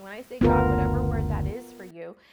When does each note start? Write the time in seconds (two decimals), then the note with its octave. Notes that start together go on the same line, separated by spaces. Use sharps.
0.41 F#1 D2 B3 F4 A#4